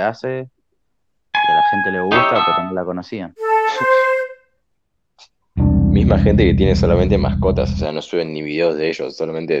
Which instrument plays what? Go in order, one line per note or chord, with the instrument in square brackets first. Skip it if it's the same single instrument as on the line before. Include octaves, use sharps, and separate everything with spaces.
[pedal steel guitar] G#5
D#4 G4 C#5 E5
E5 F#5 A5 D#6 E6
[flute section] A4
C5
[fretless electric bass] E1 C2 D4